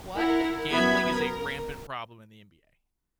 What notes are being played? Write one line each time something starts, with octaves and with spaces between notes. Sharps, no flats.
E4 A#4 F#5
F#2 B3 E5 B5 G#6
A#4